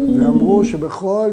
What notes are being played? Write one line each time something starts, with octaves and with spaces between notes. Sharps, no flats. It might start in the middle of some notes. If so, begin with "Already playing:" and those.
Already playing: C#4 D4
B3
A#3
A3
A3
A#3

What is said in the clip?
ואמרו שבכל